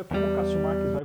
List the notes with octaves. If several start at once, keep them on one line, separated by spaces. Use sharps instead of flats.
E2 G3